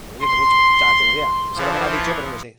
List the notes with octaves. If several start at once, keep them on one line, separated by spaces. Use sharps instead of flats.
C6
E3 F3